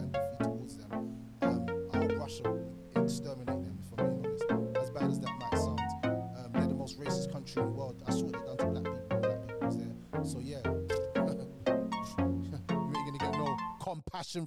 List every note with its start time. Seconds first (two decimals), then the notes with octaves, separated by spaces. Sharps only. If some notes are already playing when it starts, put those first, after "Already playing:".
Already playing: F#2 C#3 F#3 A3
0.14 C#5 F5
0.40 A#2 A3 C#4
0.91 A#2 A3 C4
1.42 F#2 F3 A#3 C#4 C#5 F5
1.68 A#4
1.94 F#2 D#3 A3 C4 A#4
2.02 A4
2.10 A#4
2.44 A2 F3 C4 A4 C5
2.96 C3 D#3 F#3 A#3 A#4 C#5
3.47 F#2 C#3 F#3 C4
3.98 C3 D#3 F#3 C4 A4 C5
4.24 A4
4.41 A#4
4.49 A#2 F#3 A3 C#4 A4 C5
4.75 A4 C5
5.00 C#3 F#3 A3 C#4
5.26 A#5 C#6
5.41 A#5
5.52 F2 D#3 A3 C4 A5 C6
5.78 F#5 A#5
6.03 A2 F3 C4 D#5 F#5
6.54 F#2 F3 A3 C4
7.06 C3 D#3 F#3 A#4 C#5
7.57 A2 F#3 C4 A#4
8.08 A2 F#3 C4 A4
8.33 A#4 C#5
8.59 F#2 F3 A3 C#4 A4 C5
8.85 A4 C5
9.11 A2 F#3 C4 A#4 C#5
9.23 C5 D#5
9.49 A#4
9.61 A#2 F3 A#3 C#4
10.13 F2 D#3 A#3 C#4
10.65 F2 C3 D#3 A#4
10.90 A4 C5
11.15 C#3 F#3 A3 C4 A#4 C#5
11.66 A#2 F#3 A3 C4 C5 D#5
11.92 A#5 C#6
12.18 F#2 F3 A#3 C#4
12.69 C#3 F3 A3 A#5 C#6
12.95 A5 C6
13.20 F#2 F3 A3 F#5 A#5
13.33 A5 C6
13.46 A#5 C#6
13.58 A5 C6